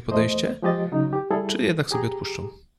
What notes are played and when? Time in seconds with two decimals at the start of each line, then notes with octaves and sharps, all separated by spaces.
0.11 E2 A3 C5 D#5
0.62 F3 G#3 G4 D#5 A6
0.92 C#3 F#3 D#4
1.13 G4
1.31 G3 E4 G#4 A4
1.91 G4 G#4 A#5